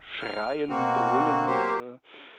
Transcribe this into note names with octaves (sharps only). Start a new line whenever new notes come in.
F6
B2 A#3 C4 F#4
F#3 A#3 G4 C5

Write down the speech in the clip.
Schreien, Brüllen, äh,